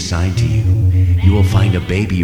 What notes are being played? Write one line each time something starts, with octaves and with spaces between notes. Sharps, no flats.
A#2
A2
F#2
A2
F#2
F#2
F2
F2
F#2
A2